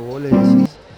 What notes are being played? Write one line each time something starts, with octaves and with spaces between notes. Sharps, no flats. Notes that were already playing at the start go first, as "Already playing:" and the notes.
A#2 G3 C4